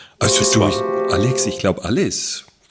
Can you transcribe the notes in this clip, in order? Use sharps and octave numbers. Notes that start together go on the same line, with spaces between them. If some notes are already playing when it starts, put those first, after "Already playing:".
C#2 C3 F3 A3 F#4 G4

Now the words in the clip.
Also du, ich, Alex, ich glaube alles.